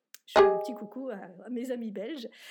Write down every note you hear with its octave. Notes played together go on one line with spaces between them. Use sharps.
G4 G#4 D#5